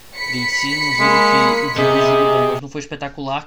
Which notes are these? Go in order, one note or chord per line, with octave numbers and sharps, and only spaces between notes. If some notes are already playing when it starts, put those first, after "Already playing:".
B5 B6 C#7
G#3 A#3
C3 G#4 D#5